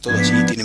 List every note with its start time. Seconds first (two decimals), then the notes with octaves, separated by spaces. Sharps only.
0.08 G#2 F3 B3 D4 G#6
0.20 B6
0.32 G#6